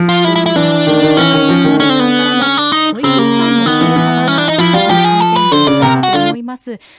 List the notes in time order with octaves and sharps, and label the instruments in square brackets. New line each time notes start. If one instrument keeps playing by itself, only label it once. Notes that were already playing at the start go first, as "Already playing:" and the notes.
Already playing: [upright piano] F3
[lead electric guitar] F4
E4
E4
E4
[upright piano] E3 [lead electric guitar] D4
[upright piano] D#3
D#3
[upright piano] E3 [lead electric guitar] C#4
[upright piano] D#3
F3
D#3
[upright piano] D3 [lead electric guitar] C#4
[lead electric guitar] C4
B3
C#4
D4
D#4
[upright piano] C#3 [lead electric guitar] C4
[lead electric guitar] A#3
[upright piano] D#3 [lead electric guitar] B3
[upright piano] E3
E3
[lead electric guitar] C#4
D4
D#4
[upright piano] F3 [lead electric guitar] E4
[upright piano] G3 [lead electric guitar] F4
[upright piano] F3 [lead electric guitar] G4
[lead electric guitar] G#4
A4
B4
[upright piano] D3 [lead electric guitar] C5
[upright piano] C#3 [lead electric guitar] D5
[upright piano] C3 [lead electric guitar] A#4
[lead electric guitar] F#4
[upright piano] D3 [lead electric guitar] F4